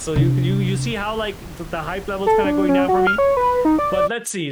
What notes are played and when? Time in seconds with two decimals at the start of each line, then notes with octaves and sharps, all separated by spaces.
0.16 C3 D4
2.26 A4
2.44 D4
2.69 C#4
2.89 F#4
3.07 F6
3.18 C#5
3.37 B4
3.65 D#4
3.79 D5
3.93 D5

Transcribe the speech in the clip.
So you you you see how like the, the hype level is kind of going down for me. But let's see.